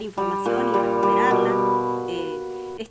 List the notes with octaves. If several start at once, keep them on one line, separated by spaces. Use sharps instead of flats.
G3
A#2
G3
G3
B2